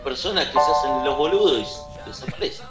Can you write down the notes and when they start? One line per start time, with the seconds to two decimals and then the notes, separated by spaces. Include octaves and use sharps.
0.56 D5 F#5 A5 C6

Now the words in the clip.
personas que se hacen los boludos y desaparecen,